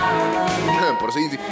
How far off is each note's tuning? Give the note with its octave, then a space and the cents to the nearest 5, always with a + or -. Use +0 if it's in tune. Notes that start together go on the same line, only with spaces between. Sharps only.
A#5 -5
A#5 +20